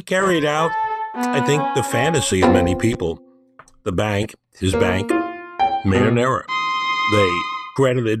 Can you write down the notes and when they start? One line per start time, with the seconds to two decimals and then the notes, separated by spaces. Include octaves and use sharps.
0.24 C5
0.58 A4
1.15 B3
1.56 C#4
1.90 C#4
2.43 B3 C4 F4
4.73 A#3
5.10 F4
5.59 G5
5.94 B2
6.49 C6 D#6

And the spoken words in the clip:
carried out, I think, the fantasy of many people. The bank, his bank, made an error. They credited